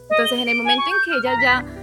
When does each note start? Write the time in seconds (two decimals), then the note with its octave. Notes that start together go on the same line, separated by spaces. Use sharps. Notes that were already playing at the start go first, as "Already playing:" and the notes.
0.10 D#5
0.25 G7
0.46 D7
0.65 G#5
0.78 C#6
0.91 G6
1.11 F6
1.26 A#5
1.39 B6